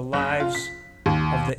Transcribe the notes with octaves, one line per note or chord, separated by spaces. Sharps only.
F#1
F4
B6
D#2